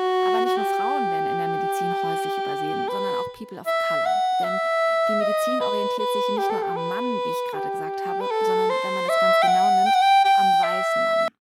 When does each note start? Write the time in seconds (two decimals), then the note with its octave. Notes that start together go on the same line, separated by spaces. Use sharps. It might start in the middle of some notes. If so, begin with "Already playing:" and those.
Already playing: F#4
0.45 F#4
0.57 G4
2.89 B4
3.67 E5
4.06 F#5
4.44 E5
5.21 D#5
5.61 B4
5.99 B4
6.38 G4
6.50 A4
6.63 G4
6.76 B4
7.54 G4
8.21 B4
8.31 A4
8.70 C5
9.09 E5
9.42 G5
9.47 F#5
9.86 G5
9.94 F#5
10.02 G5
10.25 G5
10.63 E5